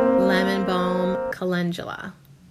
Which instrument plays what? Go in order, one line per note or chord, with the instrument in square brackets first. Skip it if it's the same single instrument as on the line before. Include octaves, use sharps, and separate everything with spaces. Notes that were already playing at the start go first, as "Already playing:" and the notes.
Already playing: [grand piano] A#3 C4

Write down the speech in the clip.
lemon balm, calendula.